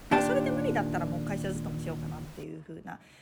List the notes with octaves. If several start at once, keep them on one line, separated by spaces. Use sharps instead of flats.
D#2 A#2 D4 G4 A5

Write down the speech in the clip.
でそれで無理だったらもう会社勤めしようかなっていう風な、